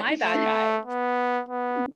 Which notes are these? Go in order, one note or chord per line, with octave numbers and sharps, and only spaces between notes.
A3
B3
B3